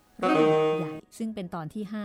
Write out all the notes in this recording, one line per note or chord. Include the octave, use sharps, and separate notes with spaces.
F#3
D#4
D#3